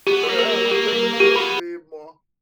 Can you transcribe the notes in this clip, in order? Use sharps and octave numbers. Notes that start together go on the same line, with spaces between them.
B3 G4
A#4
A#3
A#4
A#3
G4
B3
A#3 G4
A#4
A#3
A#4
A#3
G4
B3 B5